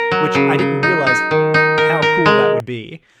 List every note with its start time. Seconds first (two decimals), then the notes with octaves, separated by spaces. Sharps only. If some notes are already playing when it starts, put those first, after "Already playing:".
Already playing: A#4
0.12 F#3
0.35 C#3
0.59 C#3
0.83 D#4
1.07 D#4
1.31 D#3
1.54 D#4
1.78 A#4
2.02 A#4
2.26 G#3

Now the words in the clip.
which I didn't realize how cool that would be.